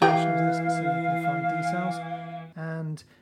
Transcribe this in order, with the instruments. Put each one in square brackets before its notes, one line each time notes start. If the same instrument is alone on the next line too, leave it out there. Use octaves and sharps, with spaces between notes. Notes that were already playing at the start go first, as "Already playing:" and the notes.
[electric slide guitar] E3 [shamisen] G4 G5 [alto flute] F5